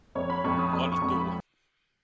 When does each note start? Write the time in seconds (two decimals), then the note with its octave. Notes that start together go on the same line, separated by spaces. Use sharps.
0.15 F2 C#5
0.30 B5
0.44 F2 C#6
0.59 D#6
0.73 F2 D#6
0.92 C#6
1.02 F2
1.12 B5